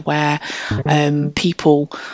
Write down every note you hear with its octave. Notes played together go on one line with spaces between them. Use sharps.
G#2
C3
D3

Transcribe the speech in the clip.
where um, people